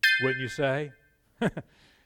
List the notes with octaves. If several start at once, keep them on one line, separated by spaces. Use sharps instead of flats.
G6 A6 C7 D#7